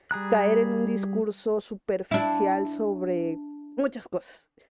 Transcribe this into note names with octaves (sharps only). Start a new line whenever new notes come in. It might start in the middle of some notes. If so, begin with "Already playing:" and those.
G3 G#4 A#5 F#6
D4 E4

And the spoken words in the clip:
caer en un discurso superficial sobre muchas cosas.